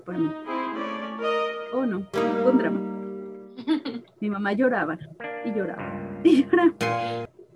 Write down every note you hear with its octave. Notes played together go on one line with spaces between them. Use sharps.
D#4
C4 E4 G#4
A3 C#4 D5
A#4 D#5
G3 A#3 D#4
A#3 D4
C#2 G2 A#2
A#2 G#5 C6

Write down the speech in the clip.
para mí. ¿O no? Fue un drama. Mi mamá lloraba y lloraba y lloraba.